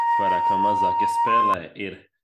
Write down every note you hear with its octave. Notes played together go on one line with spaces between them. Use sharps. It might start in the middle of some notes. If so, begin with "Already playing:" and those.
Already playing: A#5
C6